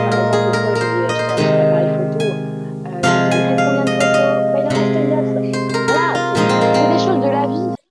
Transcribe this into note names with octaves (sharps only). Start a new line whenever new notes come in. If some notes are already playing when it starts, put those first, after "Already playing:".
Already playing: A#2 G#3 D#5 F5
A#4
G#4
A#4
A#4
C5
D#5
C5
D#5
C3 D#3 G#3
G#5
C3 F3 G#3 F5
G#5
F5
D#5
F5
D#5
C3 G#3
C5
A#4 C5
A#4
G#4
F4
A#2 F3 G#3 D#4
C4
A#3
C4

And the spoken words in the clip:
par exemple, l'autre fois, je lui ai acheté un petit appareil photo. Euh, je lui ai dit, il reste combien de photos? Bah, il en reste neuf. Voilà, c'est des choses de la vie.